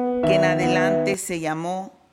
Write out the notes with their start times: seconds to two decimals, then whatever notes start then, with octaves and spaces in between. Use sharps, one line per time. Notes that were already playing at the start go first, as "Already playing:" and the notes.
Already playing: B3
0.23 D#3 E5
0.62 B3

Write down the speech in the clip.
que en adelante se llamó